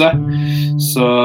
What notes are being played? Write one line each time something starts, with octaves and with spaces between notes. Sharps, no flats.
D3